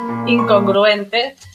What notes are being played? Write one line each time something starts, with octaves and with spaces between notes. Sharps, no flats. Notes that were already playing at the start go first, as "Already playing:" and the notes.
Already playing: A#3 B5
A#2
A#3
A#2 C#6
A#3